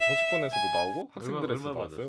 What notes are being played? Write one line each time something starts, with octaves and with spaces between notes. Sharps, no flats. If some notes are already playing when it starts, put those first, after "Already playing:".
Already playing: E5
G#5